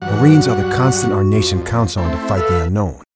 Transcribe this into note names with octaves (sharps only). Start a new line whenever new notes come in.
G2 E3 F#3 F#5
F#4
F2
A3 C4 E4
A4 B4 E5 F5